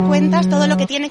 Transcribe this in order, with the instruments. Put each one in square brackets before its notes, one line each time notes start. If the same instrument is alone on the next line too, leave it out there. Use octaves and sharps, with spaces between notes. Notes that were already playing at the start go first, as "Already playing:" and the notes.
Already playing: [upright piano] F#3